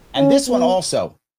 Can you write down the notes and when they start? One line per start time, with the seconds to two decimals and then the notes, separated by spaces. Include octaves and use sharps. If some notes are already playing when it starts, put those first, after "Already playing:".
0.17 C#4
0.47 B3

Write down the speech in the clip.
And this one also